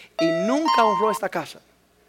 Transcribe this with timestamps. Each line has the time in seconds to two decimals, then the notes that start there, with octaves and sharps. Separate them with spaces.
0.19 E5
0.65 A#5 C6